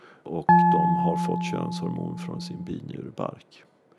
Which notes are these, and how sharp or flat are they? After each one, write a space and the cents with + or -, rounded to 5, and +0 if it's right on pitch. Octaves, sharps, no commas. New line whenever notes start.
F3 +5 A5 -45